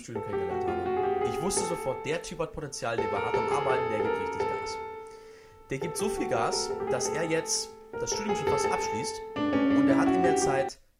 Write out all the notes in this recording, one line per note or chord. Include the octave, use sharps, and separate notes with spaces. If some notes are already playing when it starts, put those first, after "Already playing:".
A4
G4
F#4
F4
F#4
G#4
G4
G#4
A4
A4
A#4
A4
G#4
A4
A4
A#4
A4
A4
G4
F#4
A#4
A4
A4
G4
G#4
A4
A#4
A4
G#4
A4
A4
D4
C#4
D4
E4
F#4
G4
G4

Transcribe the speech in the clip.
Studium kennengelernt habe. Ich wusste sofort, der Typ hat Potenzial, der war hart am Arbeiten, der gibt richtig Gas. Der gibt so viel Gas, dass er jetzt das Studium schon fast abschließt und er hat in der Zeit